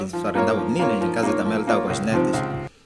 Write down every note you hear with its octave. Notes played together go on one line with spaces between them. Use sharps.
F3
A#3 F4 A#4 C#5
F3
A#3 F4 A#4 C#5
F3
A#3 F4 A#4 C#5
F3
A#3 F4 A#4 C#5
C#2
C3 F3 C4
C#2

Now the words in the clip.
Ele só arrendava meninas, em casa também ele estava com as netas.